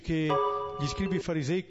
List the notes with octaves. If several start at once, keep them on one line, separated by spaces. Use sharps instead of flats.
G#4 C#5 F#5 B5 D6
G4